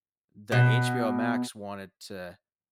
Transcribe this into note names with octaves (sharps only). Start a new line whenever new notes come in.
B2